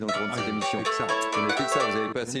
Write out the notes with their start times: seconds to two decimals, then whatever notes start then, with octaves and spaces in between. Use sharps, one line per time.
0.08 E5
0.14 C#4 D5
0.37 G4 D5
0.61 G4 C#5
0.85 A3 C#5
1.09 E4 C#5
1.32 A3 D5
1.49 F#5
1.57 G4 E5
1.72 C#5
1.80 A3 D5